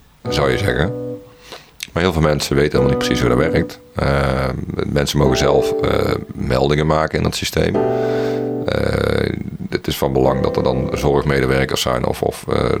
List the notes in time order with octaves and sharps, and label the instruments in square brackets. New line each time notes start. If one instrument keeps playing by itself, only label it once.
[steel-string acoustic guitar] B2 B3 D4
B2 B3 D4
A3 D4 G4
B2 A3 D4 G4
E3 G3 C4